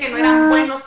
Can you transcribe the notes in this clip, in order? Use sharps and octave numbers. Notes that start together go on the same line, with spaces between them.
D#4